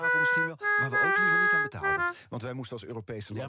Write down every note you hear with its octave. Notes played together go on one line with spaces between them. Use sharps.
B4
G#4
G#4
G4
G#4
G4
F4